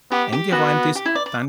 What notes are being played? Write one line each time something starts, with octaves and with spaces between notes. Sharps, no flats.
B3 G4
G4
B3 F#4
G4
E4
D5
D5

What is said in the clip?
eingeräumt ist, dann